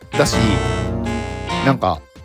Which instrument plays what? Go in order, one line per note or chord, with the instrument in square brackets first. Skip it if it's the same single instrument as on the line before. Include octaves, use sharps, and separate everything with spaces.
[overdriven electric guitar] A#2 [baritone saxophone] G#3
[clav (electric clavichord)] B1 D5 [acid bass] F#2 [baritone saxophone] A3
[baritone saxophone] G#3
[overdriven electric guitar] F3 A#4 [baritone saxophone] F4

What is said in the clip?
だしなんか